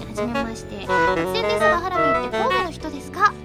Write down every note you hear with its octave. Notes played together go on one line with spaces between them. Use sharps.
G#3
C#4
F#3 B4
E3
F#3
E3
F#3
G#3
A3 D#5
D#3 E5
B3
A3
F#4